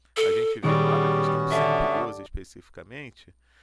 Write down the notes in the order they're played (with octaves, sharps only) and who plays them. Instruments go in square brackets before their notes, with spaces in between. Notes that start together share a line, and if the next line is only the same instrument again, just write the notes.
[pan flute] A4
[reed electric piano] A#2 D#3 [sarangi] G3 [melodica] B3 C#4 F#4 [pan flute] G#4
[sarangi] D3 [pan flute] E5